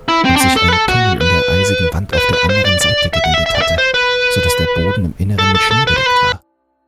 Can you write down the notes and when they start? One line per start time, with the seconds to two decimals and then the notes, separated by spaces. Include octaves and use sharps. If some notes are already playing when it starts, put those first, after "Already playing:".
0.08 E4
0.25 C4
0.36 D4
0.40 C4
0.56 A4
0.69 B4
0.73 A4
0.88 F#4
1.21 B4
2.13 C5
2.17 B4
2.33 B4
2.49 C5
2.65 D5
2.81 D5
3.13 E5
3.24 F#5
3.34 E5
3.46 E5
3.55 D5
3.62 E5
3.78 C5
3.94 B4
5.39 A4
5.55 A4
5.71 A4
5.87 B4
5.96 C5
6.06 B4